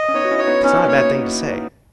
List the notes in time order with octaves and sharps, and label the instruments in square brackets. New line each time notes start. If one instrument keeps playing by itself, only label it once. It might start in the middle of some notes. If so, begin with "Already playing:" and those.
Already playing: [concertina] D#5
[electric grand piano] C#4
[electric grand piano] B3 D#4 [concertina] C#5
[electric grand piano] F#4
C#4 E4
[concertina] C#5
[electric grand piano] B3 D#4
[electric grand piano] B3 D#4 [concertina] C#4
[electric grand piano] A#3 C#4 [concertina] C#5